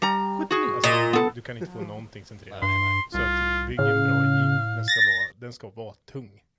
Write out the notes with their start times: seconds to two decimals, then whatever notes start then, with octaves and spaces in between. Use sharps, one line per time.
0.02 G3 A#5
0.51 F#4 G#4
0.84 A#2 D#5
1.13 B3 A4
2.62 G2 C6
3.14 C2 F4
3.79 A2 C#3 F5
4.88 A6 A#6